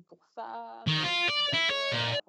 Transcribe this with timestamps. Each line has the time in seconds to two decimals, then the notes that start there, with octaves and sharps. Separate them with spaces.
0.87 D#3
1.03 F4
1.29 D5
1.53 E4
1.70 C#5
1.92 A#2